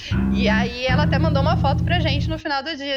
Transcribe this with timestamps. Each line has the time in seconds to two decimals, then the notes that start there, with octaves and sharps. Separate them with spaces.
0.11 C2 F2
0.89 A#1 E2 G2 D#3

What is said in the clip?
E aí ela até mandou uma foto pra gente no final do dia.